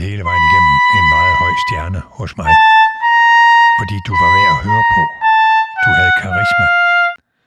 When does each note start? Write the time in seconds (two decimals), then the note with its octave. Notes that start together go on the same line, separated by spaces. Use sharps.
0.27 B5
2.47 A5
3.03 A#5
4.13 B5
4.67 A#5
5.23 A5
5.78 F#5
6.33 F5